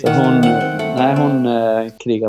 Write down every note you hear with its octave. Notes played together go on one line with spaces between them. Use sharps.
D#3 F#5
A3
C4 F#5
C4
A3 F#5
C4
C4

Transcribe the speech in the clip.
så hon, nej, hon eh, krigar